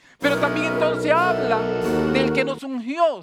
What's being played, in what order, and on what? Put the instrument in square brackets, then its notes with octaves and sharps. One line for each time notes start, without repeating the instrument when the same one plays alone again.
[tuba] B1 [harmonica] B3 C#4 E4 [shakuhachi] A#4
[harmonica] A4 A#4 F#5 [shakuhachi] E5
[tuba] D#2 [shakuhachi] F#4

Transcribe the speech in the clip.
Pero también entonces habla del que nos ungió.